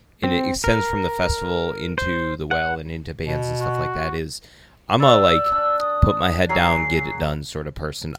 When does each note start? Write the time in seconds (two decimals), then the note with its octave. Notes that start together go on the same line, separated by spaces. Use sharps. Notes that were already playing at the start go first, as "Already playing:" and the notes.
0.24 C4
0.64 A#4
1.98 C5
2.51 F#5
3.26 B2
3.61 F#4
5.00 D5 F#5 E6
5.52 D4
5.79 D#6
6.49 F#3 G#4 A#4 C7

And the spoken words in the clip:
and it extends from the festival into the well and into bands and stuff like that. Is I'm a like put my head down, get it done sort of person.